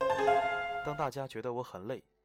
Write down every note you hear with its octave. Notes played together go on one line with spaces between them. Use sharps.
C5
A5
G#4
F5